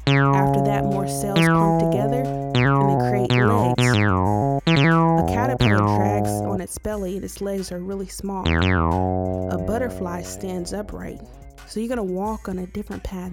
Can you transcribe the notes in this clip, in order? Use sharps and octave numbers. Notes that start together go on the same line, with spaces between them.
C#3
E3
B2
C#3
B2
C#3
B2
B2
G#2
B2
B2
G#2
F#2
G#2
C#3
E3
C#3
E3
E2
F#2
G#2
B2
B2
G#2
E2
F#2
E2
F#2
G#2
F#2
E2
F#2
E3
C#3
B2
C#3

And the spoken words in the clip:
After that, more cells clump together and they create legs. A caterpillar drags on its belly and its legs are really small. A butterfly stands upright. So you're gonna walk on a different path.